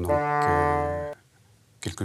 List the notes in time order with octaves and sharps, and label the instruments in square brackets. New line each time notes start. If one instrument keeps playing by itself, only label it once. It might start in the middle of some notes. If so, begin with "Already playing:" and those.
[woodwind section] D3